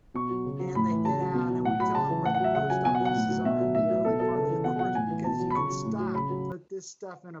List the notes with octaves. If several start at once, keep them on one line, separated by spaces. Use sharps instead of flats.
B2 C#6
F#3
C#3
F#3
A2 B5
E3
C#3 A5
F#3
B2
F#3
A2 F#5
F#3 B5
C#3 A5
E3
A2 F#5
F#5
F#3 E5
C#3 F#5
F#3 G#5
B2 G#5
F#5
F#3
F#5
A2
F#3
B2 E5
F#3
A2 E5
F#3
B2 A4
F#3 A4
C#3 A4
E3
B2 F#5
F#3 F#5
A2 G#5
E3
B2 A5
F#3
B5
C#3 C#6
F#3
A2
F#3
C#3 B5
F#3